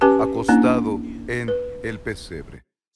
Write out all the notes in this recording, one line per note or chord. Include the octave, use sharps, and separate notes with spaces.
C#4 G4 B4 A5
A#3 C#4 D4 E4
B4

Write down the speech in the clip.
acostado en el pesebre.